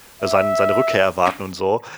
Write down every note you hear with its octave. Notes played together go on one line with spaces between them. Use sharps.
E5